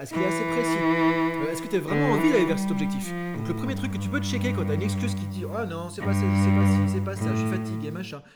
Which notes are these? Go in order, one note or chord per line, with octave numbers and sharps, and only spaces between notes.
E3
D3
E3
G3
F3
A2
G2
G2
A2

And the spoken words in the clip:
Est-ce qu'il est assez précis? Euh, est-ce que tu as vraiment envie d'aller vers cet objectif? Donc le premier truc que tu peux te checker quand tu as une excuse qui dit "Ah non, c'est pas c'est pas ci, c'est pas ça, je suis fatigué, machin."